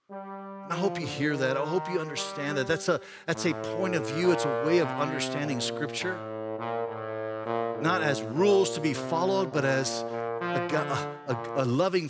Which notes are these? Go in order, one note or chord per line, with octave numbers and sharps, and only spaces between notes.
G3
F3
D3
D#3
G3
G3
A2
A#2
C3
A#2
A2
A#2
A2
A#2
A2
A#2
C3
A#2
A#2
F3
D3
A#2